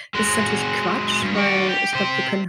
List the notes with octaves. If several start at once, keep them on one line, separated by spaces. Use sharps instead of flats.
G#3 F#4
G2
F#4 D5
G4
G4 C5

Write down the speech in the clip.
das ist natürlich Quatsch, weil ich glaube, wir können